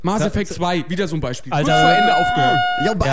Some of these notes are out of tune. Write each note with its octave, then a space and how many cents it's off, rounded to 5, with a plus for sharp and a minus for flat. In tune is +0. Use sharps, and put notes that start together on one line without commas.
F#5 -45
F#5 -45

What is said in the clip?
Mass Effect 2, wieder so ein Beispiel. Alter, kurz vor Ende aufgehört. Ja, und bei Ja.